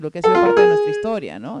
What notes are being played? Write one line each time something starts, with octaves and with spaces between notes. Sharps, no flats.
A4
F4
A#4
G#4